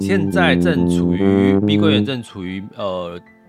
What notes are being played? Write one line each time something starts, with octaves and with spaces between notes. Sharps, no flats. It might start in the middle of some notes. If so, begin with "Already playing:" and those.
Already playing: G2
F2
F2
G2
G#2